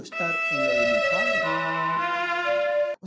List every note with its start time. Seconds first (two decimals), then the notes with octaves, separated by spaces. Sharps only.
0.14 E5
0.55 D5
1.01 C#5
1.44 E3 C6
1.98 F4
2.45 D5